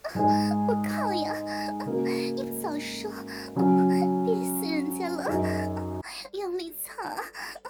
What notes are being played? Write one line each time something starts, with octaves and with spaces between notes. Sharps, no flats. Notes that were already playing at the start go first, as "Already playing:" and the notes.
G#2 G#3 D#4 G#4
C#3 A#3 F#4
C#3 F#3 C#4 F#4
F#2 F#3 D#4 G#4